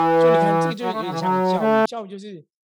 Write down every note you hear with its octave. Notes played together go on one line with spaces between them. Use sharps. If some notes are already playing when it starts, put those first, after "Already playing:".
Already playing: E3
F#3
A3
F#3
E3
F#3
A3